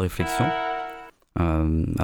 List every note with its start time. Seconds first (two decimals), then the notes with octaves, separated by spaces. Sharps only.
0.20 E4 A#4 F#5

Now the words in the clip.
réflexion. Euh,